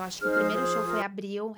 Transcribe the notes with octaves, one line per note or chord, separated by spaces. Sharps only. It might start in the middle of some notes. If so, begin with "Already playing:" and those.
D#4 G#4 C5 F6
F6
D#6
F4 G#4 C5
F4 A#4